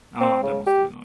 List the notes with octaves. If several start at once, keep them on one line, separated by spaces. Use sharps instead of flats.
C4
C#3
G4